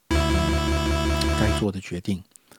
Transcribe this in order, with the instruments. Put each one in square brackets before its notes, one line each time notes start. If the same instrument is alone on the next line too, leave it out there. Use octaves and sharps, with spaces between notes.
[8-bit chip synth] D2 E4